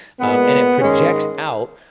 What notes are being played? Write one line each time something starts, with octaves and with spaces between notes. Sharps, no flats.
A#2 G#3 B3
G#2 D#3 G#3 C#4